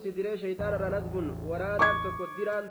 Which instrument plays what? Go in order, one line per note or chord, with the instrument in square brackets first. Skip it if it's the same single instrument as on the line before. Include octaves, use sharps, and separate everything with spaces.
[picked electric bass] A1 E2
[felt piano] C#6 D6 G#6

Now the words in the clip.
si diree shayxaanarra nasgun waraanaan tokko diraan